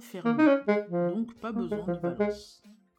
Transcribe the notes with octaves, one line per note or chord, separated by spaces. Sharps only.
A#3
D#4
C#4
G#3
F3
A#3
G#3
F3
F3
G#3